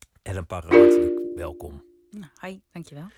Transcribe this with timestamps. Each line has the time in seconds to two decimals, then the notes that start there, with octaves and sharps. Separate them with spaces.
0.71 D4 E4 F4 G4 A#4 D5